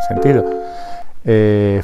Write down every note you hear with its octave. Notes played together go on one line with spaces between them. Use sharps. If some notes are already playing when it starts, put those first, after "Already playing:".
Already playing: F5
C#4 F#4 A4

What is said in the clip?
sentido. Eh,